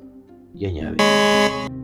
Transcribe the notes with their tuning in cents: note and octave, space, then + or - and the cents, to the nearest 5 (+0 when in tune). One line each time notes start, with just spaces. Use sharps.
G#3 +0 C#5 +0 B5 +30